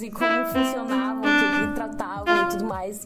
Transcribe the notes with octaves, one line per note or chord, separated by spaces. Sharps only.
E4
C4
C4
D4
F4